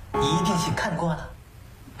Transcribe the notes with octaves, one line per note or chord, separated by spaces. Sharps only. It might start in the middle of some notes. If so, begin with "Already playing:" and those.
C#2 G#4 A5 C#6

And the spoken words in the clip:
一定是看过了。